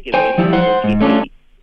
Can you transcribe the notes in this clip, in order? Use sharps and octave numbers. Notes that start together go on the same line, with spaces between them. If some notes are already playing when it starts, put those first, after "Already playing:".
C5 G5 G#5
F3 G3 E4
C5 F#5
G#2
A3 C#4 D4 F4